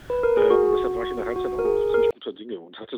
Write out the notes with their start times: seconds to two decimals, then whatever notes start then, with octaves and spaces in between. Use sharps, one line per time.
0.10 B4
0.23 A#4
0.37 G#4
0.50 F#4
1.36 F#4
1.59 A#4
1.65 G#4
1.90 G#4
1.94 A#4